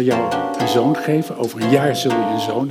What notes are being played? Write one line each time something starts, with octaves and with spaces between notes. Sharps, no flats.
F2 B2 A#3 C5 C#5 A5
C#4 D4 F#4 G4
A#3 B3 E4 G#4 A4
B2 F3 E4 C#5 C6
A3 A#3 D4 D#4